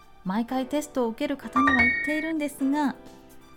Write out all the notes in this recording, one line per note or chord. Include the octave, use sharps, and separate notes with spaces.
D6
A#6
C#7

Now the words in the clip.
毎回テストを受ける方には言っているんですが